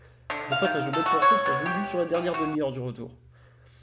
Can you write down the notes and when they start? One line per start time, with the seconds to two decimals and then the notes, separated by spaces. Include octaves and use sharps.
0.30 D3
0.52 F5
0.64 D#3
0.93 A4
1.06 F#4
1.22 C#5
1.46 B3
1.66 G4
2.14 E3
2.34 F#4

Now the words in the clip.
Des fois, ça se joue même pas au retour, ça se joue juste sur la dernière demi-heure du retour.